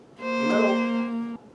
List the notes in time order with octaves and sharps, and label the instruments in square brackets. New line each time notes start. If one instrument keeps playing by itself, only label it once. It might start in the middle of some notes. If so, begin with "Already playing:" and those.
[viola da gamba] A#3 [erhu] C5